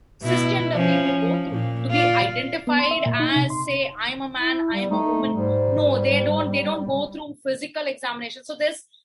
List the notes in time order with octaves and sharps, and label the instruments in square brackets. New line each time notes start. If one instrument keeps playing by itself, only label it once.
[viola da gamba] B2 E4
F3 C#4
F3
A#2
F4 D5
[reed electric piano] B3
C6
E5
A#2
D#4
C3
C6
[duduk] E4
G3
[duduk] A3 [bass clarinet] D#4
[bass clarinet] G#2 [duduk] G3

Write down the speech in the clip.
cisgender people go through to be identified as say i'm a man i'm a woman no they don't they don't go through physical examination so there's